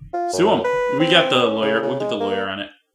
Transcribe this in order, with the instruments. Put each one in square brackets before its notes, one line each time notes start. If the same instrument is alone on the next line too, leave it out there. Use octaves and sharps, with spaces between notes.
[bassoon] F4
F#2
B4
C4
C#4
C#3
C#3
G#3
A#3